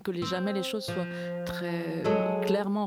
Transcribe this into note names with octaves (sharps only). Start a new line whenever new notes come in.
C4
F3
F#3 G#3 A4